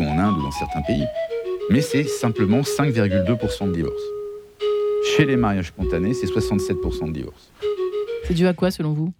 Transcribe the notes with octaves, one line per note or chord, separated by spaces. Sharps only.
F#5
C#6
B5
G#5
F#5
E5
D#5
E5
A#4
F#4
G#4
B4
A#4
G#4
G#4
F#4
G#4
G#4
A#4
B4
C#5
D#5
B4
G#4
G#4
G#4
F#4
G#4
F#4
G#4
A#4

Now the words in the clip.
en Inde ou dans certains pays, mais c'est simplement 5,2% de divorce. Chez les mariages spontanés, c'est 67% de divorce. C'est dû à quoi selon vous?